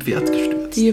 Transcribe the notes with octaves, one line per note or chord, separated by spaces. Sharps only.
F#4
B4
D#4
D5